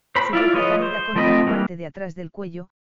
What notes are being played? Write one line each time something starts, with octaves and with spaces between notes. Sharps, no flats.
C5 B5
E4 F4 D5
F3 G#3 B4 C#5 D#5
C5
F3 A3 C4 D#5 B5
E3 G3 A#3